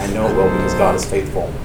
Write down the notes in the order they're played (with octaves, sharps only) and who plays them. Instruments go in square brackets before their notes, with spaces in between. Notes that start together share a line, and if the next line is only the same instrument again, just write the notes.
[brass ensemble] F#3 A3 B3 D#4 A4 C5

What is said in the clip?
I know it will because God is faithful.